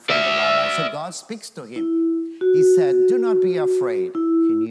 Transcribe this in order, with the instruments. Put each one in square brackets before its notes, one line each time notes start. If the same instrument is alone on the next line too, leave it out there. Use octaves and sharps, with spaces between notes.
[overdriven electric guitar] D5 E5
[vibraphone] E4
F#4
E4